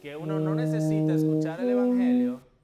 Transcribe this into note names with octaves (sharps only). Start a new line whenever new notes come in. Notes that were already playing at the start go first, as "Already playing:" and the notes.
D#3
B3